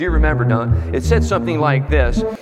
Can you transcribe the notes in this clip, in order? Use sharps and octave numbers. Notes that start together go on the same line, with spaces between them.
A#1
B2
A#2
E2
D#2
A#2
C#3
C#2
D1
A3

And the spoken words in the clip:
You remember, Don? It said something like this: